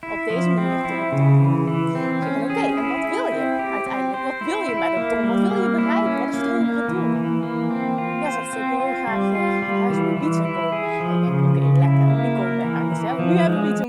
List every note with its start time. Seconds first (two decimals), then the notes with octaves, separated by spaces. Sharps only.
0.03 E4
0.30 F3
0.58 C4
0.85 E4
1.12 C#3
1.40 E3
1.68 E3
1.95 C4
2.22 C#4
2.50 G#4
2.77 E4
3.04 E4
3.32 C4
3.59 G4
3.86 C4
4.14 C5
4.41 E4
4.69 E4
4.97 A#3
5.24 G3
5.51 A#3
5.78 E4
6.06 C#4
6.34 A#3
6.61 A#3
6.88 E3
7.16 E3
7.43 A#3
7.71 C4
7.98 F4
8.26 C5
8.53 C4
8.80 F4
9.07 G3
9.35 F4
9.62 G3
9.90 E3
10.17 E3
10.45 E4
10.72 G#4
11.00 F3
11.27 C#3
11.55 C#3
11.82 E4
12.10 A#3
12.37 A#4
12.64 E3
12.92 E3
13.19 F3
13.47 G#3